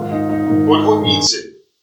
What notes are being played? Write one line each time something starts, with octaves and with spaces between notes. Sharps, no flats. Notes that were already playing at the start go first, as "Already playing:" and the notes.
Already playing: G#2 D#3 F4
D#4
D#4
G#2 D#3
G2 D#3 G#4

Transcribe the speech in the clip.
Podvodníci,